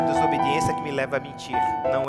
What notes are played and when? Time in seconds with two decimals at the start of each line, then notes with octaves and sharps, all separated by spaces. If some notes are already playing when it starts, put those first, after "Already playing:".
Already playing: E3 B3 E5 F#5 G5 A5
0.15 F#5 A5
0.39 G5 B5
1.53 F#5 A5
1.84 C5 E5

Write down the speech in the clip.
desobediência que me leva a mentir, não